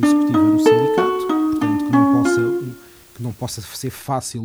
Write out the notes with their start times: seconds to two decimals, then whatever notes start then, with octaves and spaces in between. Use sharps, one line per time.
0.03 D4
0.34 D#4
0.66 A4
0.98 F#4
1.29 D#4
1.61 D4
1.93 C#4
2.25 F4